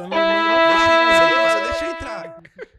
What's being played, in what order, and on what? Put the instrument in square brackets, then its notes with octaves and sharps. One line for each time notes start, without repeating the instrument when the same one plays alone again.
[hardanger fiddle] E4 E5